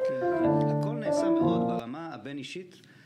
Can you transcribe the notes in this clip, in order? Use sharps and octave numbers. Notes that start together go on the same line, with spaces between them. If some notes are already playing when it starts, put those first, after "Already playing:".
Already playing: C5
F4
E4
D3 A3 D4
D4
E4
A#2 F3 A#3 F4